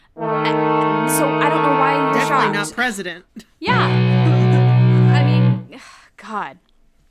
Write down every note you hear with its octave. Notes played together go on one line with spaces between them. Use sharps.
D#3 A3
B1 F#3